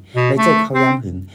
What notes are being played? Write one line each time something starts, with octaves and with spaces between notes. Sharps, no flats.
B2
A3
C4